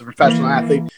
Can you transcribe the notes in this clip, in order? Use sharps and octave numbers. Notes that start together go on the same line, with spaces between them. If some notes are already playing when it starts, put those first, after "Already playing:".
E3 A#3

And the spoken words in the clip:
a professional athlete,